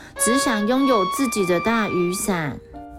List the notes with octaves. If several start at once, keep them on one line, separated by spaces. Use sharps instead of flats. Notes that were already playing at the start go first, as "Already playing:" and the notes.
C#5
C#6
D6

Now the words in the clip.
只想拥有自己的大雨伞。